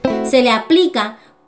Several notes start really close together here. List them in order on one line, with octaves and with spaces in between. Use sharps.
C4 E4 A3 F#4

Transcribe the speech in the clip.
se le aplica